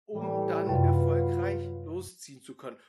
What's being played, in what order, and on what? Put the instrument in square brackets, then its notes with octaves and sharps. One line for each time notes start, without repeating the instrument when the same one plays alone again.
[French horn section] A2 E3 G3
[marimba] F#2 C3 [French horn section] F#3 F4 B4